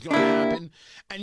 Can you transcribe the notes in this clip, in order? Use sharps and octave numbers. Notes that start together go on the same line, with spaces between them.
A#3 D4 E4 G4